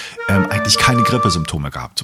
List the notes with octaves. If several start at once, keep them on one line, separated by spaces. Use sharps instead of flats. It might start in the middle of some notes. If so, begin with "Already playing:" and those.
A#4
F#3 D4 A4 A#4
A3 D5
A#4 D5 D6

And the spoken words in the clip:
ähm, eigentlich keine Grippesymptome gehabt.